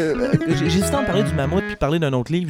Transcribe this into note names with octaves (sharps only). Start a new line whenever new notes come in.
B3
C#4
D#4
E4
C#3 F#4
E2 G#4
E2 E5
D#5
G#3 E5
C#3 D#5
E2
E2
G#3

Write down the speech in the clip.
hésité à en parler du mammouth puis de parler d'un autre livre.